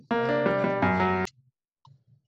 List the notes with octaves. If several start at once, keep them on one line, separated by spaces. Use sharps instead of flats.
A#3
D4
G3
G3
F#2
F#3